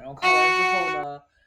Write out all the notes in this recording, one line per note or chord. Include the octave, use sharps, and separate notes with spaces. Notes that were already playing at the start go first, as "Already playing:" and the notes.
F#4 F#5